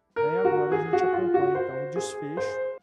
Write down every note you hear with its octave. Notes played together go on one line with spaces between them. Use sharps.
A#4
F#4
G#4
F#4
F4
F#4
C5
G#4
C5